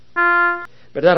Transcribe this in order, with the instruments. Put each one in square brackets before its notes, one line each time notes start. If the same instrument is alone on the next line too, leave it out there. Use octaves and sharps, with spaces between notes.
[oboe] F4